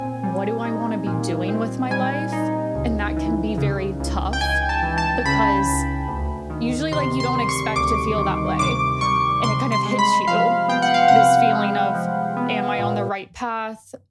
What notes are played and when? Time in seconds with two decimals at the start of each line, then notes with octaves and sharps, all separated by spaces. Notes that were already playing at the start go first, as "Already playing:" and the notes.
Already playing: A#2 C4 G#5
0.24 G3
0.65 D#4
1.07 A#2
1.48 C4
1.91 G3 G#5
2.32 D#4
2.75 C#2
3.16 E3
3.58 C#3
4.00 C#2
4.33 G5
4.41 C#2 G#5
4.69 A5
4.83 E3
4.98 A5
5.25 C#3 B5
5.67 C#2
6.08 D2
6.50 D#3
6.92 C3 C6
7.20 C6
7.35 G3
7.49 C#6
7.76 D2 D6
8.18 D#3
8.59 C3 D6
9.01 G3 C#6
9.44 C3 C6
9.72 C6
9.85 G#3
9.99 B5
10.27 F3 F5
10.68 B3 G5
10.82 F#5
10.94 F5
11.08 C3 F#5
11.53 G#3
11.94 F3
12.37 B3
12.79 A#2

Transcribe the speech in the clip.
what do I want to be doing with my life? And that can be very tough because usually, like, you don't expect to feel that way. And it kind of hits you this feeling of, am I on the right path?